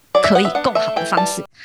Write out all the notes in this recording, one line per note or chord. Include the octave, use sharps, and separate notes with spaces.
F#3 D5
E5
B3 F#5
E5
D4 F#5
A3 E5
E3 G5
G3 A5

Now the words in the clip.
可以更好的方式。